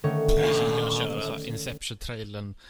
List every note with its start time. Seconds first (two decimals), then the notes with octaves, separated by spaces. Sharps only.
0.04 D3 D#3 A3 C#4 C#5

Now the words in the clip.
Vi skulle kunna köra Inception-trailern.